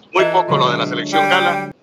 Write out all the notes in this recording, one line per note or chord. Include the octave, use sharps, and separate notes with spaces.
E3 F4 A4 D#5 E5 E7
B2 D3 F#3 G#3
G3 G5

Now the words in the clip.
Muy poco lo de la selección gala,